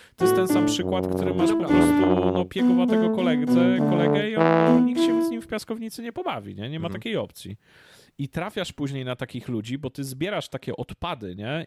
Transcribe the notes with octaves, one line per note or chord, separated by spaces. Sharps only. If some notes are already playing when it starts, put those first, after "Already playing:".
A2 F#4
A2 D4
F#2
E4
E2 D4
F#2
B3
A3
B3
B2 B3
D3 A3
E3
B3
E4